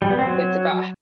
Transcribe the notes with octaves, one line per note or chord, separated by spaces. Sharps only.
G3
B3
C4
F#3